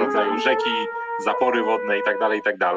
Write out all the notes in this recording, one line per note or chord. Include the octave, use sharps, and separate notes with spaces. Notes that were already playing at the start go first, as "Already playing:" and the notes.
Already playing: G#4
A4
A#4
A#4
B4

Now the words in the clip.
rodzaju rzeki, zapory wodne i tak